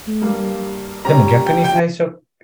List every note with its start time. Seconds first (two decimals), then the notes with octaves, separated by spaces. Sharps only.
0.22 G2 G3 A#3
1.05 G3 C#4 G4 A#5
1.46 G5
1.64 G5